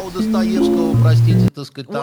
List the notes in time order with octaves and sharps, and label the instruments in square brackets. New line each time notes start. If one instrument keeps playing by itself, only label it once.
[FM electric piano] A3
C#4 F4
A#2
F#3